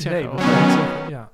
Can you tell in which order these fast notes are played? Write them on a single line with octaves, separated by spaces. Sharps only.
F#3 C#4 B3 D#3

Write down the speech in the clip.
zeggen. nee, we of gaan wel? niet zeggen... Ja,